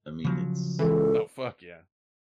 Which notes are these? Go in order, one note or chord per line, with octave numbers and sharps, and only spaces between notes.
C#3 F3 F#3
C#2 E3 A4